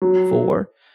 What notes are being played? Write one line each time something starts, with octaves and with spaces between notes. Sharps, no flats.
F#3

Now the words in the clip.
four,